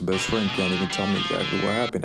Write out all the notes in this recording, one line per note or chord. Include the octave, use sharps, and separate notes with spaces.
C3
B2
B2
C3
G3
F3
D3